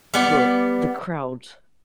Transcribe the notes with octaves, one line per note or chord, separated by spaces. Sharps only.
G3 B3 D5